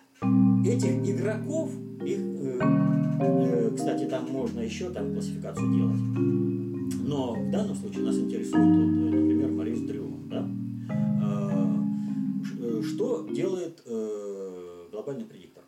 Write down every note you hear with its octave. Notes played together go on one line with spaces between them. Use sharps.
A#2 G3 C4
D#3 A#3 C#4 G4 C5
G#3 C4 G4
G3 C#4 F4 A#4
C3 D#3 G3 A#3 C#4
F3 C4 G4 C#5 F5
A#3 D#4 A#4 F5
F2 D#3 G3 A#3
D#3 G3 C#4 G#4
A#2 G3 C4
C#3 G3 C#4 F4
G2 G3 C4
C#3 G3 C#4 G#4 C5
G3 C4 D#4 G4
G2 F3 A#3 D#4
A#3 D#4 G4 C5
C3 D#3 A#3 C#4
A#2 G3 A#3 C#4
C3 D#3 G#3
F3 G#3 C#4
D#3 G3 C4
C#3 F3 G#3 D#4
A#3 C#4 F4